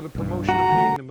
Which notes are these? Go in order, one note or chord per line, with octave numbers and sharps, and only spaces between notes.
B1 G2
F#4 A#5
D#3 F3 A3